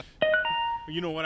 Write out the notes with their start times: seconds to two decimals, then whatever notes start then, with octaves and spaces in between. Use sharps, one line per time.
0.22 D#5
0.34 F#6
0.45 A#5